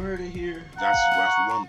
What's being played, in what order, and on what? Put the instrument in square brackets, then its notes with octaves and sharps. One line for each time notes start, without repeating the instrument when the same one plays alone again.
[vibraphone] F5 A#5 [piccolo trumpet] F#5
[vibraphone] A#5 C#6